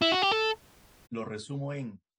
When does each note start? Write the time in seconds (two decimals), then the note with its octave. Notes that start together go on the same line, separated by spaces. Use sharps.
0.02 E4
0.12 F#4
0.22 G4
0.31 A4